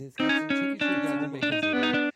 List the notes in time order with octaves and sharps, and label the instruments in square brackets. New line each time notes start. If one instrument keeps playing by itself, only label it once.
[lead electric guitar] C4 [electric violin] D#4
[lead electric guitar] C#4
C#4
[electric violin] C#4 [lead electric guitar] D4
[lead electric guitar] D4
D#4
D#4
[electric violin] B3 [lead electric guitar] D4
[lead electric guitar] D#4
D4